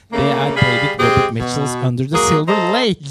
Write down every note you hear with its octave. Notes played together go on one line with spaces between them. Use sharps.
C#3 A3 A#3
G3 G#4 F5 B5
G#3 C4 G4 G#4
B2
F#3 G#3 A#3 G#4
A4 C5 D#5 A#5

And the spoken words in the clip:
det er David Robert Mitchells 'Under the Silver Lake'.